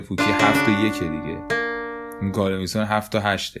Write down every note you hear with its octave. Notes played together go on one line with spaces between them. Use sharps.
D4 F4 A5
C#3 D4 F#4
D4
A#3